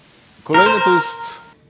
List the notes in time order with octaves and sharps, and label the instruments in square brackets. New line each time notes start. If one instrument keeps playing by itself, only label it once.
[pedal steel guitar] A#4
C5
A#4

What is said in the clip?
Kolejne to jest